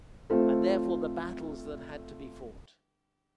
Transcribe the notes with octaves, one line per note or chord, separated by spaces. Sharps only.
A3 C4 F4 A4